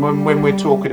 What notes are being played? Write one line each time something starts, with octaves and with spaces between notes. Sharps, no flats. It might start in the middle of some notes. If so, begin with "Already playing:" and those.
Already playing: G3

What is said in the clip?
when, when we're talking